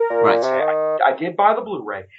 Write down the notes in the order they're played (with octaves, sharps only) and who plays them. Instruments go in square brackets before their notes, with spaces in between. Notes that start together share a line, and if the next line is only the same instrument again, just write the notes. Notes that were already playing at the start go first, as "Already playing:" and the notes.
Already playing: [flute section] A#4
[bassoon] A#2
A#2
C3
D#3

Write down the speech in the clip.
Right. Okay. I, I did buy the Blu-ray.